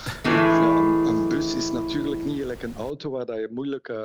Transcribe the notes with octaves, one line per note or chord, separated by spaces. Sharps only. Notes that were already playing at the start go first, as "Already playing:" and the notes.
A2 E3 G#3